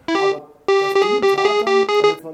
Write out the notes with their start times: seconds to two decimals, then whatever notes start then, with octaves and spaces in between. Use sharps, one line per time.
0.08 E4
0.15 G4
0.68 G4
0.96 G4
1.02 G#4
1.23 G4
1.38 G4
1.45 G#4
1.67 G4
1.89 G#4
2.04 G#4